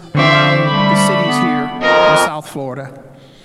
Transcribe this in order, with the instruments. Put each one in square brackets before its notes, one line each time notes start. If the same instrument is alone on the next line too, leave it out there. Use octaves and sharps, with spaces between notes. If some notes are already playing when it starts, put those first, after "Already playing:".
[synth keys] D3 C#6 D6 [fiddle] C4 E5 [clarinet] C5
[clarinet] G3 [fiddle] A3 B5
[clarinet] B3
[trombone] F2 [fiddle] A#4 [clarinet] D#5